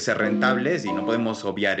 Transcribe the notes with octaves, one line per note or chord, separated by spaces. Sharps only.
G#3 C4 D#4 F4 B4
D#4 C5 D5 F#5 B5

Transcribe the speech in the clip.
ser rentables y no podemos obviar